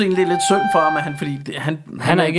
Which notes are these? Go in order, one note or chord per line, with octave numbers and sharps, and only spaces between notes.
G5